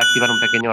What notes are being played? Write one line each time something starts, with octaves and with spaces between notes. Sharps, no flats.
F#6 F#7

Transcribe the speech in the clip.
activar un pequeño